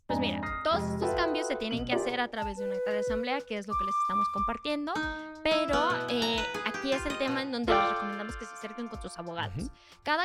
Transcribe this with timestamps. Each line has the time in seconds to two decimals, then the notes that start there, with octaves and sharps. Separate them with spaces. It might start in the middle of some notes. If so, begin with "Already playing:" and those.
0.09 F2 G#2 D4 D#4 G#5 A#5
0.42 D#6 F6 A#6 C7
0.71 F2 C3 G#3
1.01 F4 F#4 A4 B4 E5 G5
1.71 B2 F#7
1.92 F4 G4 G#4 A#4 D5
2.37 A5
2.57 B4
3.70 D6
4.95 D#4
5.51 E4
5.73 B3
5.90 B2
6.08 G#5
6.22 A#5
6.38 B4
6.54 G#4
6.74 G4
6.92 F4
7.10 D#5
7.27 B2
7.68 F4 A4 D5 G5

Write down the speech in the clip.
Pues mira, todos estos cambios se tienen que hacer a través de un acta de asamblea, que es lo que les estamos compartiendo, pero eh, aquí es el tema en donde les recomendamos que se acerquen con sus abogados. Ujú. Cada